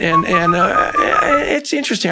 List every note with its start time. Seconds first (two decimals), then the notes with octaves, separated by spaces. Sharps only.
0.12 C#6
0.33 D6
0.46 D#6
0.60 E6
0.74 D#6
0.96 D6
1.12 E6
1.16 D#6
1.30 E6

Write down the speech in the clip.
And and uh, it's interesting.